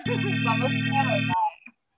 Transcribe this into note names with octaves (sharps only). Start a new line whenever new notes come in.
A#2 D#3 A3 C4